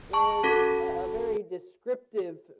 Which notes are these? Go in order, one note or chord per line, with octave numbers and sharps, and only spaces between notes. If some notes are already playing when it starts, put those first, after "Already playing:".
A5 C#6
C#4 F#4 A4